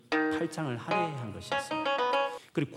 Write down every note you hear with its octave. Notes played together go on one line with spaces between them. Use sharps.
D#3
G#3
C#4
D#4
C#4
B3
C#4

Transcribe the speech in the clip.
8장을 할애한 것이었습니다. 그리고